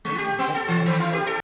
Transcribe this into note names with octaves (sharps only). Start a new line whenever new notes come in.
G#3
G4
B3
A4
E3
D#3
E4
G4
A4